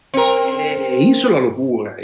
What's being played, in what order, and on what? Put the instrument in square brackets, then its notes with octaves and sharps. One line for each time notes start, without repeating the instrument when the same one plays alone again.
[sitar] C4 A#4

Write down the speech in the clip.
E isso é a loucura.